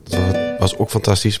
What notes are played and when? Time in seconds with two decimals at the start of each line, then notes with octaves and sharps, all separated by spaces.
0.12 B3 D5
0.34 D5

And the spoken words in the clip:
dat was, was ook fantastisch.